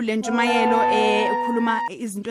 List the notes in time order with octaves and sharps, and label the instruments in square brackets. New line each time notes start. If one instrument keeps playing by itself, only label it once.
[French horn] B3 [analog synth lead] F5
[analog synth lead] A5
A5
A#5
A#5